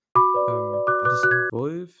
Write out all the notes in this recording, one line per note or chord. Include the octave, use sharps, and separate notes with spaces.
F#4 B5 D6
B4 D5
F#4
B4 D5
F#4 D6 F#6
B4 D5 D6 F#6
F#4 F#6
G#6